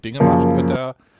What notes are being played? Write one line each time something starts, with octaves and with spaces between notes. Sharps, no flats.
F#2 C#3 F3 A#3